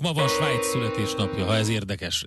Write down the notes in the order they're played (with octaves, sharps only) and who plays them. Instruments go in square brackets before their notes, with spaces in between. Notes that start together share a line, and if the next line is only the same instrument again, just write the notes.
[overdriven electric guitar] C4 [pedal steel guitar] D#4 B4 [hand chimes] A#4 C#6 [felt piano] C#5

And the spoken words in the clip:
Ma van Svájc születésnapja, ha ez érdekes.